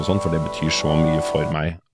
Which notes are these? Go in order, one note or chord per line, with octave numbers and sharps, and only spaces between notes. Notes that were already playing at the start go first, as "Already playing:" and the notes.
Already playing: B2 G3 A3 A4 C#5
B4
C#5
A2 E3 G3 B4 D5
D4 F#4